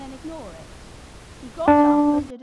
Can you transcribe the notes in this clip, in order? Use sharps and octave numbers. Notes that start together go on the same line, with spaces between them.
D4